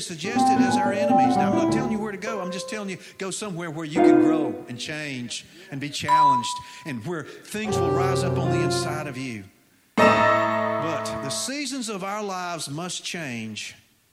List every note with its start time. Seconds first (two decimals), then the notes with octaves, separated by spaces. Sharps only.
0.24 G4
0.35 C4
0.56 B3
0.69 G#5
0.86 D5
1.09 C4
1.24 F#5
1.36 G3
1.53 E4
1.68 D2
2.27 C5
3.96 B3 D#4 F4 F5
6.09 B5
7.65 F#2 C3 G4
8.43 F4
9.98 A2 A4 D#5 A#5 E6 E7